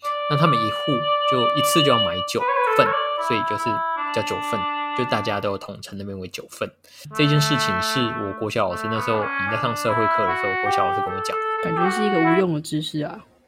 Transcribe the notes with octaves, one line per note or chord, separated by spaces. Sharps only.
D5
D5
B4
C#5
B4
A4
C#5
D5
E4
E4
D4
A3
A3
B3
D4
C#4
D4
E4
F#4
G4
A4
A4
A4
G4
F#4
E4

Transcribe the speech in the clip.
那他们一户就一次就要买九份，所以就是叫九份，就大家都统称那边为九份。这件事情是我国小老师那时候我们在上社会课的时候，国小老师跟我讲的，感觉是一个无用的知识啊。